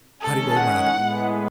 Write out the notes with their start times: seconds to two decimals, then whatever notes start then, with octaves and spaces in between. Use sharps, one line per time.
0.21 D#3 G#3 C#4 A4
0.56 F#5
0.91 A2 G#3 B3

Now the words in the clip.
हरिभाऊ म्हणाले.